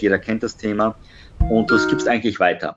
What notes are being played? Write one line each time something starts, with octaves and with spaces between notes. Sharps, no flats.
E3 F5
D#4 F#4 F6